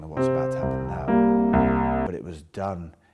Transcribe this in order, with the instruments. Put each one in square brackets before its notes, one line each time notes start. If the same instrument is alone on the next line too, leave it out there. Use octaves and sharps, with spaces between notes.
[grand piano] C3 C4
C2
G3 A#3
C2